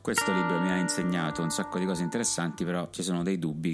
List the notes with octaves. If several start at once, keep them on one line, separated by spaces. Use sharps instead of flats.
D4 A#4